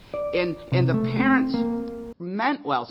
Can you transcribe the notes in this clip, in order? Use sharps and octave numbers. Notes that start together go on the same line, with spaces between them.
D5
C3
A3
C4
A#3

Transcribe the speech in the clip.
And, and the parents meant well.